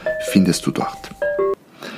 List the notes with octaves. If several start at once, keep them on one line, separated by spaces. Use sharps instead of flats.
D#5
C5
G5
D5
G4